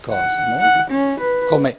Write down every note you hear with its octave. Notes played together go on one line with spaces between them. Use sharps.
F#5
F#5
C#4
B4